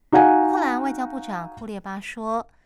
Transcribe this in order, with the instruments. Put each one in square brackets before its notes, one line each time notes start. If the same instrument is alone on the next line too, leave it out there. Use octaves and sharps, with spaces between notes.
[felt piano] D#4 F#4 F5 F#5 G#5